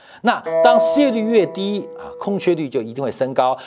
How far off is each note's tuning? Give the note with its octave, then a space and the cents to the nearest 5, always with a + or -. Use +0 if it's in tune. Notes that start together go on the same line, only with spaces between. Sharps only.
E3 -15